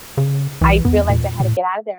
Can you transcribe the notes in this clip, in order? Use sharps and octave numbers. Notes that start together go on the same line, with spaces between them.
C#3
B1 E3
E2 B3
A#2
A2